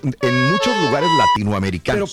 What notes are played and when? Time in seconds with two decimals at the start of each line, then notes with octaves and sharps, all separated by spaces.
0.22 C#5
0.60 A4
1.00 B5